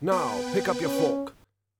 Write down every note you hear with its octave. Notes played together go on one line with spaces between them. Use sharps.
B3 B4 G5
C#4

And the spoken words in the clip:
Now, pick up your fork.